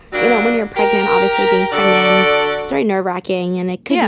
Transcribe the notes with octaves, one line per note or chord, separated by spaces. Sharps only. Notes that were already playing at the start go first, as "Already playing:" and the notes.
F#3 G3 A#3 D4 F#4
G4 A#4
D3 F#4 A4 D5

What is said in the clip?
you know, when you're pregnant, obviously being pregnant, it's very nerve wracking and it could yeah.